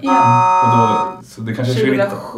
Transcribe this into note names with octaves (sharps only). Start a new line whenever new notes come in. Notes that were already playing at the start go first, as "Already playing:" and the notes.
F#3 D#6